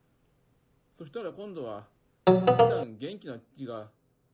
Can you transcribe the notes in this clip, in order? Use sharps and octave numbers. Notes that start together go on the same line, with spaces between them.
F#3
B3
A#3